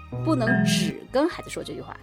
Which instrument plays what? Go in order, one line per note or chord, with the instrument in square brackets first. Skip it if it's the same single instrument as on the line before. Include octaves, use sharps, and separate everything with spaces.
[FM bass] B2
[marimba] E3 F#3 [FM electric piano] G#3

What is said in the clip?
不能只跟孩子说这句话。